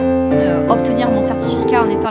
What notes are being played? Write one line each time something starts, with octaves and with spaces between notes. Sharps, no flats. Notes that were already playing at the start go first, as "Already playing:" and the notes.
Already playing: F2 C5
D3 D5
F3 C5
D5
F2 C5
C5
E2 A#4
G4
A4
D3 E4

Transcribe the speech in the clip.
euh, obtenir mon certificat en étant